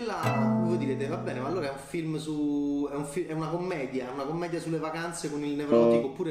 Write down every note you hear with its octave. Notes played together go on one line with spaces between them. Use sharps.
B2 A3 E5
A#2